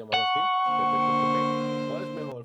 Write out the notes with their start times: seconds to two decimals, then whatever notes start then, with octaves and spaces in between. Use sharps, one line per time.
0.14 F#5 C#6
0.69 D3 A#3 C5